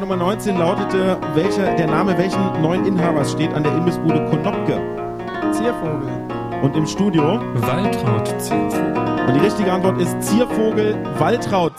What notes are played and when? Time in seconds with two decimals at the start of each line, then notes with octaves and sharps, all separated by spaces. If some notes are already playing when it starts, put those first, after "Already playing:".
Already playing: F#3
0.12 B2
0.33 F#3
0.48 A#3
0.55 B2 B3
0.67 C#4
0.78 F#3 D#4
0.89 F#4
1.00 A#2
1.22 F#3 D#4
1.43 G#2 G#3
1.66 F3 A#3
1.88 G#2 C#4
2.10 F3
2.32 B2 C#4
2.54 F#3
2.76 G#2
2.98 D#3 F#3
3.21 B2
3.43 F#3
3.64 B2 B3
3.87 F#3
4.09 B2 A#3
4.31 F#3
4.44 A#3
4.53 A#2 G#3
4.76 F3
4.97 A#2
5.19 F#3
5.27 F#4
5.34 F4
5.42 G#2 D#4
5.55 F4
5.63 F3 D#4
5.85 B2
6.08 F#3
6.30 A#2 C#4
6.52 F3
6.74 G#2
6.96 F#3
7.18 B2 B3
7.41 F#3
7.63 B2 B3
7.84 F#3 A#3
8.06 B2 G#3
8.29 F#3
8.51 G#2 A#3
8.72 D#3 F#3
8.95 A#2 B3
9.06 D#4
9.17 F3 F4
9.28 F4
9.39 G#2 D#4
9.61 F3
9.84 B2
10.06 F#3
10.27 G#2 C#4
10.50 D#3 F#3
10.71 A#2
10.94 F#3
11.05 D#4
11.15 A#2 F4
11.38 F3